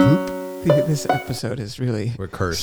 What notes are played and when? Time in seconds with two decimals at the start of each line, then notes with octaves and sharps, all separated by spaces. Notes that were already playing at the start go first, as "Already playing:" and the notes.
Already playing: F#3 C#4
0.70 D5
1.09 F#5